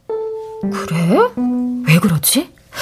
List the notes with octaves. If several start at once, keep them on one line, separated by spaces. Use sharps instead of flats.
A4
G3
B3